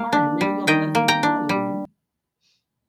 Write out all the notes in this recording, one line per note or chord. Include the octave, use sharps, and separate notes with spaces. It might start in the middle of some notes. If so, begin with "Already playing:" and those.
Already playing: A#3 F5
D4
G3
D#3 D#5 G5
A#3
G5 A#5
D4
G3